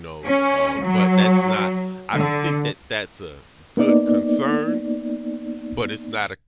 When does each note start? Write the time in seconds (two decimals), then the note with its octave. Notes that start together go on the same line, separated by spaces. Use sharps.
0.27 C#4
0.83 F#3
2.16 D3
3.77 A#3 B3 D#4 D5